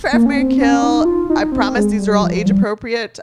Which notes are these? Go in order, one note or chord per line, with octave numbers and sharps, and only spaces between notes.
A#3
C#4
C4
C#4
D#4
F4
D#4
C4
G#3
G3
F3
G3